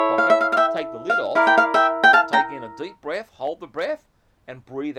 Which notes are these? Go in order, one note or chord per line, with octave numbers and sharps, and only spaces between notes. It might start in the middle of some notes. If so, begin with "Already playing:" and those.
Already playing: E4 A4 C#5
F5
E5
F5
F5
E5 G5
F5
E4 A#4 D5 F5
G5
F5
E5 G5
G5
F5 A5
G5 A#5